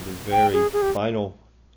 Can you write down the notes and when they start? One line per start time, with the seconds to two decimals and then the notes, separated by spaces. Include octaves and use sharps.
0.32 G5
0.53 G#4
0.73 G#4
0.82 G4